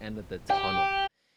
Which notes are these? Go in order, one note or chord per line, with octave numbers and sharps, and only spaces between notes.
G4 G5